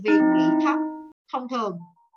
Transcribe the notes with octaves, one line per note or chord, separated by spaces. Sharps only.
D#4
C4
E4
D#4